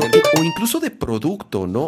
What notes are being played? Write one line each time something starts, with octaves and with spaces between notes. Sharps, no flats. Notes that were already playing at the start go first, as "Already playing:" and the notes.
A5
A4
D5
A#5